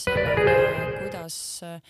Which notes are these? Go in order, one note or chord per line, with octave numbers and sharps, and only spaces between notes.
B4
D5
A#4
G#4
C5